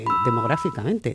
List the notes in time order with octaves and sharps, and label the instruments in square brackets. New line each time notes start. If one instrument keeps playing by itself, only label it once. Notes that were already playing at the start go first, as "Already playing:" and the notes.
[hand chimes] B5 E6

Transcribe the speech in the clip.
demográficamente.